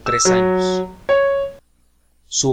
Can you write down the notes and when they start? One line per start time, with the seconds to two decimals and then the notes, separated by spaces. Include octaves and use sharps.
0.06 E6
0.25 F#3
1.09 C#5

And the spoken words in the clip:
tres años. Su